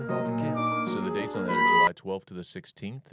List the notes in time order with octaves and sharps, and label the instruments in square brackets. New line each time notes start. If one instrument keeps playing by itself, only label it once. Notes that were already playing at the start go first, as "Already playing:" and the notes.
Already playing: [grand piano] A#3
[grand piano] F#3 [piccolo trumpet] D#5
[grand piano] A#2
D#4
[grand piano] D4 [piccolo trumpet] D6
[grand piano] A#3
F#3
G#4
D4
A#3
[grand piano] F#3 [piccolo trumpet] B5
[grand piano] G#4